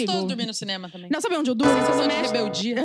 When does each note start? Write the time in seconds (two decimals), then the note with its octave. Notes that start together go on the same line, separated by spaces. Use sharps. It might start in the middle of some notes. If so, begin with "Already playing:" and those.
1.63 C#2 B3 F4 A4 B4